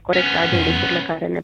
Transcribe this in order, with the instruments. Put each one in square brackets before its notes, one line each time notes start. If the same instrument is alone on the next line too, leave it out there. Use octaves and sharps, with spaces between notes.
[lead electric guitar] B3 C#4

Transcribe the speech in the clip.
corecta din mhm. lucrurile care ne